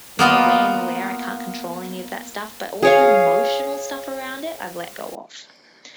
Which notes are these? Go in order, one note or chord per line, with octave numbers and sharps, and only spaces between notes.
A#3 B3 F4 D#5
G#4 C#5 F5